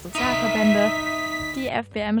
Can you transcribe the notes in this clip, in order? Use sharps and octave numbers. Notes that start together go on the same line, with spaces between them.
D#4 B4 E5 B6